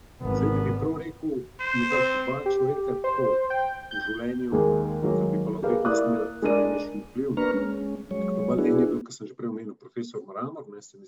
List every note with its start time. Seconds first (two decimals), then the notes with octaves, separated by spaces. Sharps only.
0.22 G#1 B3
1.60 C5
1.91 C4
2.46 G4
3.04 C5
3.50 G5
3.91 G6
4.52 D#2 G#3 A#3 G#4
5.02 D#3 F#3 G#3 A#3
5.63 G4 G#4 A#4 B4 F5
5.85 A#3 E4 D5 F5 D#6 F#6
6.42 G#3 D4 G#4 A#4 D5 D#7
7.37 A#3 D4 B4 A#5 C#6 F6
7.54 G#3 C#4
8.11 F#3 G#3 C#5
8.59 B3 D4 E4 F#4 G#4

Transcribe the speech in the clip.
Zdaj, da bi prav rekel, nekako dva človeka tako v življenju, ki bi pa lahko rekel, da sta imela trajnejši vpliv. No. Pa bolj en je bil, ki sem že prej omenil, profesor Moramor, ne se mi